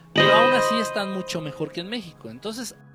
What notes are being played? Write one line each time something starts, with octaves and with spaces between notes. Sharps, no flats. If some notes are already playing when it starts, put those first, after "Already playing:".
C5 D#5 B5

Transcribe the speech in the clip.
pero aún así están mucho mejor que en México. Entonces,